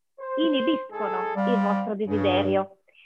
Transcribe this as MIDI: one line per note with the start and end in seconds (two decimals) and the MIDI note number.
0.20 0.82 72
0.91 1.33 44
0.91 1.33 68
0.91 1.33 69
1.36 1.87 55
1.36 1.83 60
1.36 1.83 74
1.36 1.83 77
2.08 2.56 43
2.08 2.45 49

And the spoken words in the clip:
inibiscono il vostro desiderio